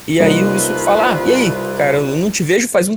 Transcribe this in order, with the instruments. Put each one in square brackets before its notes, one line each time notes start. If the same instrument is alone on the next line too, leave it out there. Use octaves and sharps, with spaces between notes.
[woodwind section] C2 [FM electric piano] C3 G3 [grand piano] A#3 D#4 [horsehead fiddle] F4 B4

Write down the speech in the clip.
E aí o Yusuke fala, ah, e aí, cara, eu não te vejo faz um